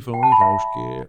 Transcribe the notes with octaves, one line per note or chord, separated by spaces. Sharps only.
G5
A5
B5
E5